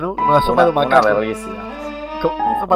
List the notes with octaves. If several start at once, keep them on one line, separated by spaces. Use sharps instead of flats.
A3 B5
A3
D4
D#4
G#5
A5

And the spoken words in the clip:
¿no? Como la sopa una, de un una macaco. delicia. Co- Un, sopa